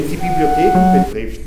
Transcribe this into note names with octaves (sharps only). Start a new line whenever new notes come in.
F#5
F#3